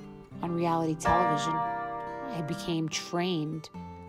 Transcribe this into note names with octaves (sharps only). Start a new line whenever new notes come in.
A#3 D5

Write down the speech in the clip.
on reality television, I became trained